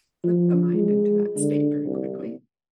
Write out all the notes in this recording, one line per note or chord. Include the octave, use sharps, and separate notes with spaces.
F3
G#3
D3
C2